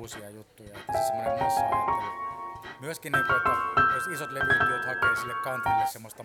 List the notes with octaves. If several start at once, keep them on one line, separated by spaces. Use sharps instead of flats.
G#5
E5 G5
C#5 F5
G5 A#5
F5 G#5
G#5 C6
A#5 C#6
E6 G6
C#6 F6
C6 E6
E6 G6
G6
G#6
E6 G6
C#6 F6
G5 A#5